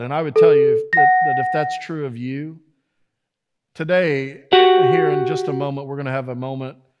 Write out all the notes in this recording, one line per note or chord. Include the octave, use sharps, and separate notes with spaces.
A4
F#5 A#6
F#4 G4 F#5